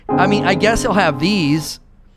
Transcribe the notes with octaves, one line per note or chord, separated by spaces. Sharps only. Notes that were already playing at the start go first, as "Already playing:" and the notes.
G1 D3 C4 G#4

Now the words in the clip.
I mean, I guess he'll have these